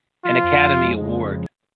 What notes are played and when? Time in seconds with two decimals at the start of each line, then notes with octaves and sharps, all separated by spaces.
0.25 F3 F4
0.44 F2
0.62 F2
0.81 G#3
1.00 C#3
1.17 F2